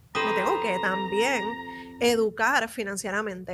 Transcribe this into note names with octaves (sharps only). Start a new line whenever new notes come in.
F2 C4 G4 A4 B4 C5 A#5 D#6